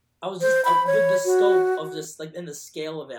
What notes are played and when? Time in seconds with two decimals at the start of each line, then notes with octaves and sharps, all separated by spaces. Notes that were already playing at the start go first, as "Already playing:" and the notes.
0.41 C5
0.65 B5
0.87 C#5
1.25 F#4